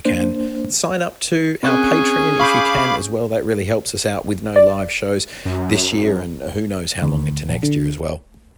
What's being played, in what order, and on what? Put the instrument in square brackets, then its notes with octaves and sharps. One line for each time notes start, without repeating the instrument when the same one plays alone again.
[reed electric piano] A#3 D4 C5
[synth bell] C4 C#6 F#6 [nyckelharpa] C#4 G#4
[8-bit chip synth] F5 B5 D6 [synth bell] C#6 G6
[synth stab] D5
[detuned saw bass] F#2
[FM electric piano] D2
A#1
D3